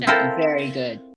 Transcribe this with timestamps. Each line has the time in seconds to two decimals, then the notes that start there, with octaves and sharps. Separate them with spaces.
0.07 C4 E4 F4 A4 A#4 C5